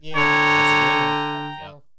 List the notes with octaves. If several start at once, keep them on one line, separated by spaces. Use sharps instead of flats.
D3 C#5 G5 A#5